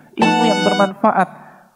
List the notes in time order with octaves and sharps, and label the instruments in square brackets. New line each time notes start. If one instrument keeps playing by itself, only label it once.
[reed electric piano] F3 D#4 [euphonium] B3 [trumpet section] F#5 [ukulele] A5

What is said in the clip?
ilmu yang bermanfaat.